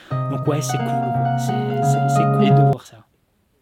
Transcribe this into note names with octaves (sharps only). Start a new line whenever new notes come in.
C3 D#5
C3 D#5
F#5
A#3 F5
F5
C3
F#5
G#3 F#5
F5
C#3
F5
G#3 D#5
F5
C#3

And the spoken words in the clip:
donc ouais, c'est cool quoi. C'est cool de voir ça.